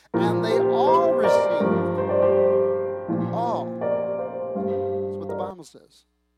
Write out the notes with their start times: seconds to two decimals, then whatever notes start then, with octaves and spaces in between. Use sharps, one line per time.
0.14 A#2 F3 A#4
0.50 G4 C5
0.86 G4 C5
1.24 A#4 D5
1.60 G2 F3 A#4
1.98 C5
2.09 D5
2.22 G4 C5
3.08 A#2 F3
3.81 A#4 D5
4.18 C5 F5
4.55 G2 G3 C5 F5
5.29 A#4 D5